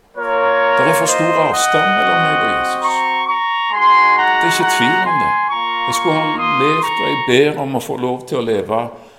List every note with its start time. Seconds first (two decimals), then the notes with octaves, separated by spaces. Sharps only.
0.17 A#3 F4 A#4 C#5
1.06 C5 D#5
1.51 D#5 F#5
1.95 C4 F#4
2.83 A#5 C#6
3.27 A#5 C#6
3.72 G#3 D#4 F#4 G#5 C6
4.17 F#5 A#5
4.60 F#5 A#5
5.05 G#5 C6
5.49 A#3 F4 A#5 C#6
5.93 A#5 C#6
6.38 C6 D#6
6.82 A#5 C#6